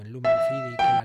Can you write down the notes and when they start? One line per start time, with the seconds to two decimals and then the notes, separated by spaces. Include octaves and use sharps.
0.24 E5
0.79 G5